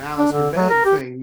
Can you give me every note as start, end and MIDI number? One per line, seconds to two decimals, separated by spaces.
0.17 0.29 62
0.32 0.49 50
0.56 0.67 54
0.70 0.83 70
0.85 0.95 67